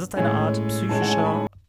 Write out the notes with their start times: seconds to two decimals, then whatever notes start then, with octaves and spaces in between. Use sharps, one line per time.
0.16 A2 G#3 C#4 G#5
0.89 A2 G#3 C#4 A5
1.02 F#5
1.10 G#5
1.18 A5
1.26 B5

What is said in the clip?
ist eine Art psychischer